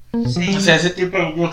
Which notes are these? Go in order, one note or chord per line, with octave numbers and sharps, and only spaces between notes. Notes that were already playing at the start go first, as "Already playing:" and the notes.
A#3
B2
F3
G3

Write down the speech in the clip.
O sea, ese tipo,